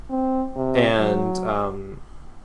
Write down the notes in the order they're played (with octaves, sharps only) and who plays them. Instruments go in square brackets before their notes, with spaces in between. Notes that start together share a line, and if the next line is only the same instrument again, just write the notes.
[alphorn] C4
C3
F#3